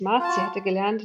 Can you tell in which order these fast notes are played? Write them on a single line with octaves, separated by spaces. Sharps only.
F4 A5 F#4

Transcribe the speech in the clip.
macht. Sie hatte gelernt,